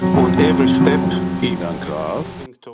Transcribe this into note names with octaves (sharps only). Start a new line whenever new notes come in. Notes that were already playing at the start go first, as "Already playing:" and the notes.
Already playing: F2 C3 F#3
F2
F2
C3
F#3
F2